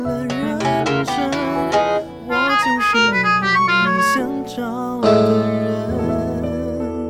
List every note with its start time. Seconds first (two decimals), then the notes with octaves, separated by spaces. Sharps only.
0.30 F#3
0.60 C3 C#4
0.86 C#3 F4 A#4 E5
1.08 B3 G4
1.32 E3 F#4
1.72 F3 B3 D#4 G#4
2.31 F4
2.49 G#4
2.63 A#5
2.78 G#4
2.93 A#4
3.13 B4
3.24 G#4
3.43 G4
3.55 C#6
3.68 F4
3.86 C#5
3.97 C#5
5.03 A2 G#3 E5